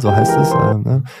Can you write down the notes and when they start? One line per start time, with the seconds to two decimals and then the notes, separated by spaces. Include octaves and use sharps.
0.05 C#2 G4 G5
0.21 E3
0.28 A#4 A#5
0.36 C3
0.51 C5 C6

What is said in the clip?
so heißt es, äh, ne,